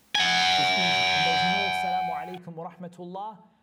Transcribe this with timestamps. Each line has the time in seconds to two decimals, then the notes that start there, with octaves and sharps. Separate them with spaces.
0.15 F#5 G#5